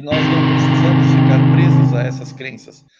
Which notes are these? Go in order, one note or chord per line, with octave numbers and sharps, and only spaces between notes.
C3 D#3